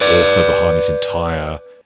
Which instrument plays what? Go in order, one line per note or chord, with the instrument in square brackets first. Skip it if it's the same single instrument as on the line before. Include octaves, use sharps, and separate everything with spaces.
[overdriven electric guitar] B4 D5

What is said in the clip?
author behind this entire